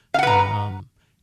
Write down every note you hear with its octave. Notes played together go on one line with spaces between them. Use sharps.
B4 F5 F#5 A#5